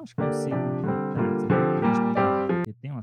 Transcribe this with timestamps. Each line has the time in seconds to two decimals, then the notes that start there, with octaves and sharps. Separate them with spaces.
0.18 D3 A#3 G4 D5
0.51 C3 F3 D4 G4 D5
0.83 D3 G3 C4
1.17 D3 G3 A#3 F4
1.50 D3 F3 C4 G4 C5
1.82 A#2 G3 A#3 G4
2.15 G2 G3 C4 G4 D5
2.49 F3